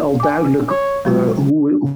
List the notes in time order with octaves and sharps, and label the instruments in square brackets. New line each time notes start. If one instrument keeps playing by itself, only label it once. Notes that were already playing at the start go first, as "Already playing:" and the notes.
[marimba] G#5 D6
[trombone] C#5
[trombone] C3 [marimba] F#3 G#3 F4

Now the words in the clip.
al duidelijk hoe,